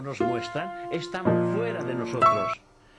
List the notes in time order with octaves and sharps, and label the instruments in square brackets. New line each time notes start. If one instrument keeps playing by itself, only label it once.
[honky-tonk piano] F4
[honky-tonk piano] A#2 F3 [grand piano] D#5
[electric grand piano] E5 C#6 [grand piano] E6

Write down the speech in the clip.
nos muestran están fuera de nosotros.